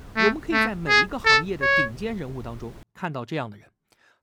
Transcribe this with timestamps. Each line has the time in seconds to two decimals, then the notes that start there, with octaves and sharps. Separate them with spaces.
0.17 A3
0.53 A3
0.89 G#4
1.26 A4
1.62 C#5